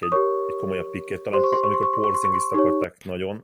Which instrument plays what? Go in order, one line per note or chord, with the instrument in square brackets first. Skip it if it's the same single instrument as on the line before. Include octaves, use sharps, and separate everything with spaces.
[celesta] D#6
G4 A#4 C#5 C#6
G4 C5 C6
C#6
C6
C#6
C6
C#6
C6
C#6
C6
C#6
C6
D#4 G4 C#5 C#6